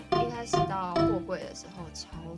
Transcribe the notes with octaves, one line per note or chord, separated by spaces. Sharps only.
F4
F4
E4